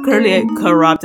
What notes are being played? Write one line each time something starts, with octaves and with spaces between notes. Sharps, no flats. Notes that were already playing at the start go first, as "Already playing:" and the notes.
Already playing: C#4
A3 A#4 C5
A#3
D#4
D#4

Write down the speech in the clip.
clearly corrupt,